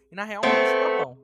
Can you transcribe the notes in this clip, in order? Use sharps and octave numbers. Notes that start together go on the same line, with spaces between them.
A3 B3 C4